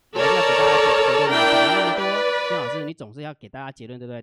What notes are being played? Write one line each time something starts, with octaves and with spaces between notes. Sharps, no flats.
A4 A#4 C#5 D5 A5 A#5
D4 E4 A#4 D5 G5
B4 D5